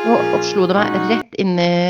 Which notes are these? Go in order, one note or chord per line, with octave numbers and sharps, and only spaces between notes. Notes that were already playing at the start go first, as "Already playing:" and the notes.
Already playing: F4 G#4
A#2 F3 A#3 C#4
A#2 G#3 C#4 D#4 F#4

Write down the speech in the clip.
og, og slo det meg rett inn i